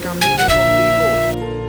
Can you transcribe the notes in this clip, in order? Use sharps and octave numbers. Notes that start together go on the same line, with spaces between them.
G#5
F#5
E5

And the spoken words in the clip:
caminen contigo.